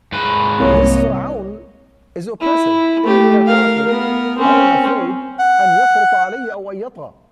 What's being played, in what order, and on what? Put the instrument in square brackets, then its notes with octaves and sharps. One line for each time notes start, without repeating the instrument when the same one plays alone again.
[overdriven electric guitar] G#2 B4
[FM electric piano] C2 A#3 [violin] C#5 D#5
[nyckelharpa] E4
A3 G4
A#4 F5
B3 A#4
C4 C#4
[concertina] F#5